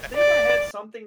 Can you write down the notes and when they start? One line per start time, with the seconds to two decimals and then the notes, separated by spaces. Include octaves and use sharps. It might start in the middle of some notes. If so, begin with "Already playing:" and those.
0.16 D5